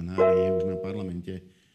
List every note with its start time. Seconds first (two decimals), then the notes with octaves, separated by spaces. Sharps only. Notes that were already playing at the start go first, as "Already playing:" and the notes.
0.18 F#4 A#4 E5